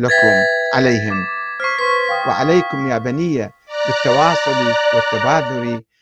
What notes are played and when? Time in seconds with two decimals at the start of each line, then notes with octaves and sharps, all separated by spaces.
0.08 B4 E5 G5 G#6 A6 B6
1.10 D6 E7
1.60 C5 C#6 F6 B6 C7
1.79 B4 C6 C#6 B6
2.09 F5 G5 D#6
3.66 D5 A#5 F#6